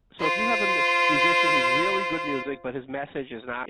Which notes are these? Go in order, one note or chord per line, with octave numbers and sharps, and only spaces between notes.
F4 C5